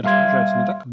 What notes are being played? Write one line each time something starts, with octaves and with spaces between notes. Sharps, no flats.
G3 E5 F5 C6 G#6